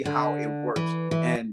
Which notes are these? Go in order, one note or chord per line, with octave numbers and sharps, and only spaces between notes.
D3
E3
E3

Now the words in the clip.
how it works. And